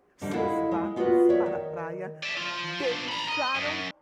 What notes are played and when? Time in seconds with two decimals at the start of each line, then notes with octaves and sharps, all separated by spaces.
0.21 G#2 D3 G3
0.33 G#3 E4 A4 F5 F#5
0.71 G#3
0.96 B3 F4 F#4 A#4 B4 F#5
1.29 C#5 D5 E5
1.46 D#3
2.24 D5 E5
2.37 F3 F4
2.83 F3 D4
3.08 A#5 B5
3.28 D#5
3.56 F#2